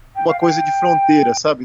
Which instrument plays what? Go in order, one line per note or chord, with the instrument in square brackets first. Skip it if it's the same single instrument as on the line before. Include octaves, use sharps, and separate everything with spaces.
[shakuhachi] G5
F5
G5